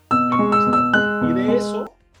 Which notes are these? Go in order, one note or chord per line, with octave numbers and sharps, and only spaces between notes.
B2 E6
C#6
G#3
E6
B2
E6
G#3 F#6
B2
G#3